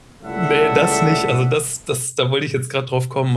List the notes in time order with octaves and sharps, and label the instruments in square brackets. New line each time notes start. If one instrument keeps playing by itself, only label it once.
[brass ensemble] C#2 A2 G3 A4 E5 F#5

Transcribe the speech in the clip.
Nee, das nicht. Also das, das, da wollte ich jetzt gerade drauf kommen.